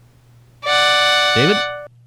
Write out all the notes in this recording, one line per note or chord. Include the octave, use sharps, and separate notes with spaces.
D5 F#5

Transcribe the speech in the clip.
David,